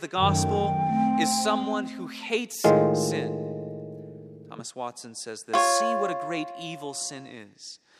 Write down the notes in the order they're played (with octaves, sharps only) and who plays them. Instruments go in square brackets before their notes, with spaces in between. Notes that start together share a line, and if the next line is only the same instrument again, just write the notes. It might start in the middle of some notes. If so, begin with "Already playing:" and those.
[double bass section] F#2 D#3 A3 [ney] G5
[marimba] A3 [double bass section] C4
[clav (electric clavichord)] A2 D#3 G#3 F4
[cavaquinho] F4 C#5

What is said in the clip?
the gospel is someone who hates sin. Thomas Watson says this See what a great evil sin is,